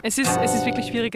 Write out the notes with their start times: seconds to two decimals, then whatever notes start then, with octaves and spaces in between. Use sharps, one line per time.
0.24 G2 B2 F3 F#5